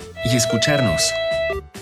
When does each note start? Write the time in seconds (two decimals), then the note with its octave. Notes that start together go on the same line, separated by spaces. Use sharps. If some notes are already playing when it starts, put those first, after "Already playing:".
0.17 E5
0.60 E5
1.02 E5